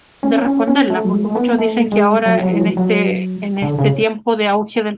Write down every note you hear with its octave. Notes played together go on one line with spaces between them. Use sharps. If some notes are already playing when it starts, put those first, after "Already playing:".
C#4
C#4
C#4
A3
F#3
G#3
B3
A3
G#3
F#3
F#3
E3
F#3
F#3
D3
C#3